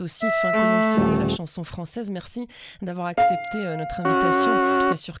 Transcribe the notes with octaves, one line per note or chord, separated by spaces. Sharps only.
E5
A3
D#1
F5
C#4 F#4